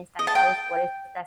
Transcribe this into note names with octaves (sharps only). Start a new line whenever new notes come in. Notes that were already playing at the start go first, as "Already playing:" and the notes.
D#5
A5
G5